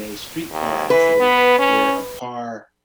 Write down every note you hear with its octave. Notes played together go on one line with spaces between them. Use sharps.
D#2
E3 B4
B3
C#4